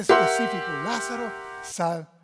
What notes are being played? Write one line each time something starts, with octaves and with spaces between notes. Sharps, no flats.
G4 A#4 E5 F#5 C6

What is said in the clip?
específico. Lázaro, sal